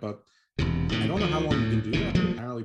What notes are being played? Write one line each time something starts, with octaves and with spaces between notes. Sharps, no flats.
E1 E2 C3
A2 C3 D#3
D2 F3
D2 A2
F1 A#2 E3
F3 G3 G#3 A#3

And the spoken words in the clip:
But I don't know how long you can do that, but apparently